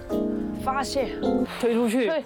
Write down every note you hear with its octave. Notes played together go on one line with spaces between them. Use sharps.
G#3 A#3 D4 E4 G#4 D#5
G#3 B3 C4 F#4 A4 F5